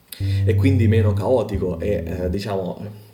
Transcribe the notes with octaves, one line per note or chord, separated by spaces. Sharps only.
G2
E2